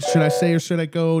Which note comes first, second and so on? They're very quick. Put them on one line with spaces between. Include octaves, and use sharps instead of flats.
D5 F#5 B4 C#5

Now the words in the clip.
Should I say or should I go?